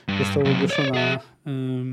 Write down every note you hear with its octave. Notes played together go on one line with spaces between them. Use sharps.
G2
C3 F#3
C#5 D5
G#4 E5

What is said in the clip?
została ogłoszona,